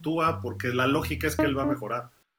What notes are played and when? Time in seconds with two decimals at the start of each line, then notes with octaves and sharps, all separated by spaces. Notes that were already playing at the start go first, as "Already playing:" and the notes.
Already playing: E3
0.27 G2
0.64 B2
1.02 E2
1.39 B2 D#4
1.64 D4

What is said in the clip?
Tua porque la lógica es que él va a mejorar.